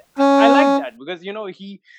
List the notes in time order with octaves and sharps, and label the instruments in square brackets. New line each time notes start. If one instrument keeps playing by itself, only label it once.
[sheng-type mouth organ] C#4